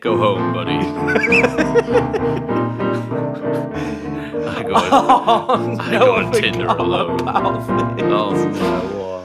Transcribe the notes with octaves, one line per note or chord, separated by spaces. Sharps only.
A#2 F3 A3 C4
A#2 F3 A3 C4
F2 D3 A3
F2 D3 A3
C2 C3 D#3 A#3
C2 C3 D#3 A#3
D2 C3 D#3 A#3
D2 C3 D#3 A#3
A#2 G3 C4 D#4
A#2 G3 C4 D#4
C3 D#3 A3 D4
C3 D#3 A3 D4
D#2 D3 A3
D#2 D3 A3
D#2 D#3 A#3 D4
D#2 D#3 A#3 D4
D3 A3 D4 F4
D3 A3 D4 F4
A#2 F3 A3 D4
A#2 F3 A3 D4
C2 A#2 F3
C2 A#2 F3
F2 C3 F3 A#3
F2 C3 F3 A#3
C2 A#2 G3 C4 F4
C2 A#2 G3 C4 F4
D3 F3 A#3 D#4
D3 F3 A#3 D#4
C2 C3 F3 A#3 F4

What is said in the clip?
Go home, buddy. I go. On, oh, I go on Tinder alone. Oh no!